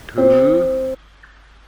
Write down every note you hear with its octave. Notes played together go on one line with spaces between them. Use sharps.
C4